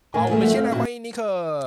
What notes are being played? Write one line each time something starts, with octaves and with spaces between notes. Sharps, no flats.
A2 D4 A#4 G#5
E2 G#3 A3 G#4
G2 F3 A3 E5 F#5
C4 F5
A#2 D#3 E4 F#4 E5 A5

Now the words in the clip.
好，我们先来欢迎尼克。